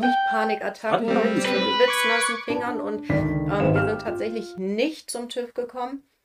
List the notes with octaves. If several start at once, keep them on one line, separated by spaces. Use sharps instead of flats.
G5
G3 C4
B4
C#6 D6 G#6
D4
C#2 D3 D#3 D5 B6
G#1 B3 C5 F5 E7
G4 F6
F4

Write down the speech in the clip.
Richtig Panikattacken nie, mit witznassen Fingern und ähm, wir sind tatsächlich nicht zum TÜV gekommen.